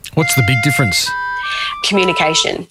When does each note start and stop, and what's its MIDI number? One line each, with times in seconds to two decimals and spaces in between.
0.20 0.94 77
0.20 0.99 96
1.06 1.40 83
1.06 1.67 91
1.43 1.84 86
1.94 2.44 69
1.94 2.41 83